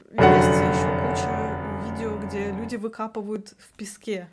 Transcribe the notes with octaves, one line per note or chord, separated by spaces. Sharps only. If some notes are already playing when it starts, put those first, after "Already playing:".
F1 F#2 D3 F#4 F#5